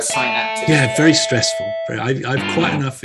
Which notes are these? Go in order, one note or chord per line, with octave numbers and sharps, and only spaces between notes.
E5 A5
G2 F4
D2 G2